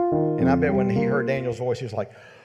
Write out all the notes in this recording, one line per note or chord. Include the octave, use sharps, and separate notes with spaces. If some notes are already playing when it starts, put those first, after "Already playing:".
Already playing: F4
D#3
F2
G3
A#3